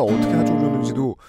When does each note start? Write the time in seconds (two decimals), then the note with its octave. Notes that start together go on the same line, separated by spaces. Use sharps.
0.07 F2 A#2 G#3 A#3 B3 D4